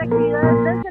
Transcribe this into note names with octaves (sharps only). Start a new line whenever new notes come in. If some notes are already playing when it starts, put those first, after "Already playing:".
Already playing: A#2 F3
A#3
A#2